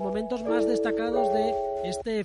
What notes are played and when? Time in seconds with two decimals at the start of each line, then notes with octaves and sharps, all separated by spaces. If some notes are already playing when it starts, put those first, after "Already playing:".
Already playing: B4 E5 G#5
0.45 E4 A4 D5
1.12 G#4 C#5 E5 G5